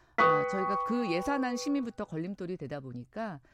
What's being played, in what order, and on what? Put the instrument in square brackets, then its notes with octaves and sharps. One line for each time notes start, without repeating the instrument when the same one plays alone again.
[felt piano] B4 G5 C#6 D#6 F#6 B6